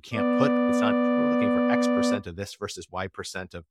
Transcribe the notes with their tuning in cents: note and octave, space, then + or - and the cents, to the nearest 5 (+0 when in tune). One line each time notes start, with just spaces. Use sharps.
B3 +0 D5 +0